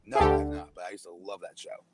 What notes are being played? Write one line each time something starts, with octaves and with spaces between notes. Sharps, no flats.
G#4
D2 D3 G4 A4